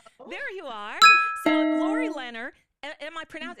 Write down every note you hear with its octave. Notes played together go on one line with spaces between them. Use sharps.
E6 G#6 D#7
D#4 E5